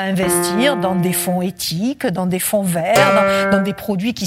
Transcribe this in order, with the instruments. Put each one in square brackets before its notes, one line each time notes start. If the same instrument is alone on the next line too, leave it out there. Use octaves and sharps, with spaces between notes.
[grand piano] F3
[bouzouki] G3